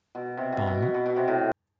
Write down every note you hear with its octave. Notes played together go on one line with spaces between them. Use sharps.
B2
C3
B2
B2
B2
B2
B2
C3
A2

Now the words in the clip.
Baum,